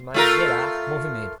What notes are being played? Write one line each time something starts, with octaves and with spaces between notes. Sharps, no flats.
A3 F4 A#4